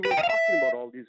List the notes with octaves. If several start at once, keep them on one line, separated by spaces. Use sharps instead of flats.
B4
G5
D#5
F5
E5